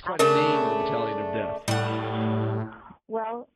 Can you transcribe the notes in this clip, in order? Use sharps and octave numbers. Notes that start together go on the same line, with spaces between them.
C#3 A3 D4 A#4
A2 G3 F#5